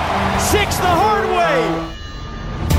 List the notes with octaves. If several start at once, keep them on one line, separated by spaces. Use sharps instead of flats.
G3
E2
A3
E3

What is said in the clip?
Six the hard way.